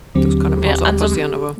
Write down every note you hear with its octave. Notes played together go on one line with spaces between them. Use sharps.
D#2 D3 F#3 C4 G4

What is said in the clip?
Das kann im Haus auch passieren, so aber.